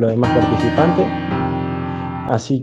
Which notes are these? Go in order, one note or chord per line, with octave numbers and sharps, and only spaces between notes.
F2 D#3 D#4
D4
D#4
F2 D#3 D4
F2 C3 D#3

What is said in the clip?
los demás participantes. Así